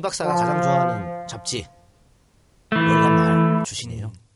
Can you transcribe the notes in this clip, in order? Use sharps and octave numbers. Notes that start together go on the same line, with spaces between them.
F3
E3 A3